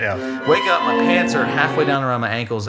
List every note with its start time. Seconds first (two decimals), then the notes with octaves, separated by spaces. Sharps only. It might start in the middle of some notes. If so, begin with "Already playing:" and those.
0.12 C3
0.44 B5 C6
0.79 A#3 C#4 F4 C5 A5
1.29 C3 D#3 F3 F4 G#4
1.59 C#4 F#4 G4